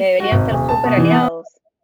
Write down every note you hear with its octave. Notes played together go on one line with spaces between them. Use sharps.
F#4
G#1
D#1
A5
B2
E3
B3